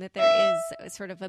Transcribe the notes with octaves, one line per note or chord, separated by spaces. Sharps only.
E5